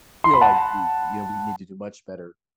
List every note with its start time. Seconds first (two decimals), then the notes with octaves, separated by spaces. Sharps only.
0.24 C6
0.33 B5
0.41 F#5 A5